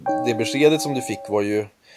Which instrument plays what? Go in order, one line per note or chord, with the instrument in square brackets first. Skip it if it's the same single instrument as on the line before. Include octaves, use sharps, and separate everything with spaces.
[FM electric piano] D#4 C#5 G5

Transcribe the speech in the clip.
det beskedet som du fick var ju